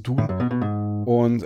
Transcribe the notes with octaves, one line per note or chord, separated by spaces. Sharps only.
A2
F#2
B2
B2
G#2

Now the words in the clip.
tun. Und